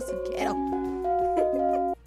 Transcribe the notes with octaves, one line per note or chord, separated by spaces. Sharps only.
C5
F#4 C#5
F#4
C#4 G#5
C#4
F#4 F#5
F#4
F#4 F5
F#4
F#4 D#5
C#4
F5
F#4